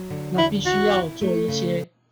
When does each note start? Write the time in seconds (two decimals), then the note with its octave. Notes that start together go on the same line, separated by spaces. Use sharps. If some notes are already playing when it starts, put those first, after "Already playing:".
Already playing: F#3
0.10 D3
0.38 E2 E4
0.65 E4 F#4
0.93 E4
1.21 A3
1.48 C#3